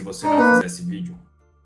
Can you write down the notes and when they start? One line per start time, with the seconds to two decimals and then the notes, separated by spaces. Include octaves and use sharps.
0.23 D4 D#4
0.38 A#3 B4